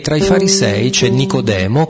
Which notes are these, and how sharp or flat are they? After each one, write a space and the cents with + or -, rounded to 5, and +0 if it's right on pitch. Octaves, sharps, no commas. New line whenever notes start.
G3 -10
G3 -30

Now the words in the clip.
tra i farisei c'è Nicodemo